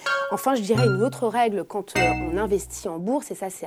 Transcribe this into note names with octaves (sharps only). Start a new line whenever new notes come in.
C#5 C#6 F6 G6
C3 F6
B1 D#4 F#5 C7 E7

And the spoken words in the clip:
Enfin, je dirais une autre règle quand euh, on investit en bourse, et ça c'est